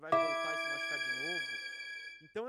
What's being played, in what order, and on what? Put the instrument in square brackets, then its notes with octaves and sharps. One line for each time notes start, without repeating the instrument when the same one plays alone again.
[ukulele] E4 E5 [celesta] D6 [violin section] G#6 D7